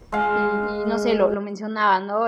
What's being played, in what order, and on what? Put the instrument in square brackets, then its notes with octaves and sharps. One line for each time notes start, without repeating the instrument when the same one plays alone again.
[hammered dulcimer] G#3 F5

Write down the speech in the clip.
y, no sé, lo, lo mencionaba, ¿no?